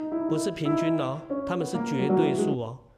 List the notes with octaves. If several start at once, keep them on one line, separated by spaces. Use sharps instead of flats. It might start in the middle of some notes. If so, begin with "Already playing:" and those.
Already playing: D#4
E4
D#4
E4
E4
D#4
C#4
B3
A#3
F#3
F#3
E3
F#3
G#3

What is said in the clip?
不是平均哦？他们是绝对数哦。